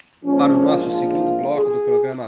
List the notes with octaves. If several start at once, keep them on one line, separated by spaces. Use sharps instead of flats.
A#1 G#2 F3 C#4
F4
G#4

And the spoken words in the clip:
para o nosso segundo bloco do programa